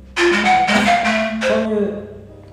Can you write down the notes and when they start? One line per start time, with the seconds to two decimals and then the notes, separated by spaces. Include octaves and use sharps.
0.17 F4
0.32 G#3
0.45 F#5
0.67 G#3
0.85 F5
1.04 A3
1.42 C5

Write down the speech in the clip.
なんかそういう